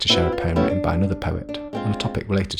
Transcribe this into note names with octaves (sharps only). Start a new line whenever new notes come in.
C4 E4 F#4 A#4 B4
F4
C#3 A3 B3 C#4 E4 G4
D4
D4
G#3 C4 F4